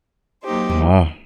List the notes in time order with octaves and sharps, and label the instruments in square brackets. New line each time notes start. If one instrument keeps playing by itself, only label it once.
[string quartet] F#3 A#3 D#4 G4 C5